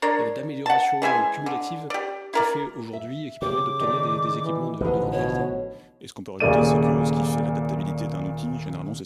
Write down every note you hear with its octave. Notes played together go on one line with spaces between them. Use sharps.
D4 A#4 C#5
F#5 A5
E3 G#3 E5 G#5
D3
G4 D5
E4 A#4 D5
E5
C#3 G4 D6
D#3 A3 D5
E3
A1 D3 F3 D#4 B4
B2 C#5
D#1 A#2 C#3 A3 D5 D#7